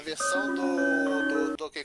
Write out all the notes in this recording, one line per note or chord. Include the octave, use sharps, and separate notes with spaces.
C#5 D#6
C#4
F4
C#4
C#5
C#4
C#5 C#6
D#4
A#4